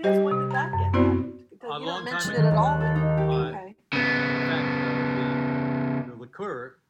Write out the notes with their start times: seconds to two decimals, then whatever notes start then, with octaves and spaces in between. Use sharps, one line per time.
0.04 G3 G4 C5 D#5
0.31 C3
0.51 A#5 G#6
0.73 F#2
0.93 B3 C4 E4 F#4 C5 D5
1.83 C6
1.95 G#6
2.10 A6
2.24 G#3
2.36 D#3
2.51 D#2
2.66 F#6
2.80 A4
2.95 D#4
3.17 G4
3.31 D#7
3.93 C#3 B3